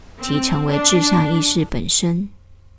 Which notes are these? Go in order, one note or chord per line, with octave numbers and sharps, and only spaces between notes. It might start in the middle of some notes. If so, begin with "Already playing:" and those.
C4
D4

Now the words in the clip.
即成为至上意识本身，